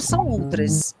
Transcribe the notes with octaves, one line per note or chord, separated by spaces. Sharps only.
A#1
D#1
C#3
G#2
D#3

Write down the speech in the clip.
são ultras.